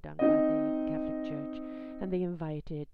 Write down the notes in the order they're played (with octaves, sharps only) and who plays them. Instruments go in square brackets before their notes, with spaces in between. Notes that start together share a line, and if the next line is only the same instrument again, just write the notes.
[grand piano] C4 D#4 D#5